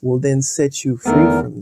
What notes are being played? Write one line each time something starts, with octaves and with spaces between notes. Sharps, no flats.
E2 D#3 A3 B3 A#4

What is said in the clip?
will then set you free from